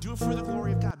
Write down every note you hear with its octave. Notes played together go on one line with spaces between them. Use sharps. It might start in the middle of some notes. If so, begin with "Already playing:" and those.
Already playing: A1
E3 A#3
A#3
A1